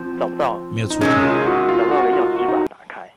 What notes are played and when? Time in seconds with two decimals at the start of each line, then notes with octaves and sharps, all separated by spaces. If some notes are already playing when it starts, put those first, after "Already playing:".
Already playing: F3 C4
0.90 D#4
1.01 C3 D#3 G#3 C#4
1.24 F4
1.41 F4
1.46 F#4
1.69 F4
1.91 F#4
2.13 F4
2.36 F#4
2.48 D#4